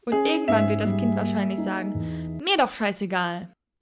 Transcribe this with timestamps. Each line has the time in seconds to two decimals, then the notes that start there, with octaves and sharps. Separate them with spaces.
0.12 C#4 G#4
0.48 G#2 E5
0.85 G3
1.21 A#3
1.58 D#4
1.95 E2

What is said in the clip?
Und irgendwann wird das Kind wahrscheinlich sagen, mir doch scheißegal.